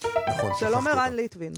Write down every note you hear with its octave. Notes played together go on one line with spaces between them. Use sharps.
A#4
E5
G5
D5
B5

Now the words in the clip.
נכון, שלום ערן ליטבין.